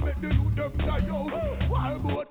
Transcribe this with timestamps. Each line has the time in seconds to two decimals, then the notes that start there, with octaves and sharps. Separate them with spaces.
0.17 F#3
0.32 G#2
0.52 C#3
0.74 D1
0.99 G3
1.42 C2
1.61 C3
1.76 C4
1.99 F#1